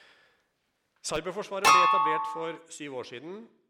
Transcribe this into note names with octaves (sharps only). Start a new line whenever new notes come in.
A5 C6 C#6 D#6